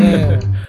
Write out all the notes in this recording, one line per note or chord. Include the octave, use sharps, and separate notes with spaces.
D#3
A2
G2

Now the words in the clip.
ね